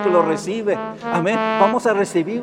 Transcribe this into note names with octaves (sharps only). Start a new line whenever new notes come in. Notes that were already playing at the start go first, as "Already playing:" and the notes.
Already playing: G#3
A3
A#3
A3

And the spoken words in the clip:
que lo recibe. Amén, vamos a recibir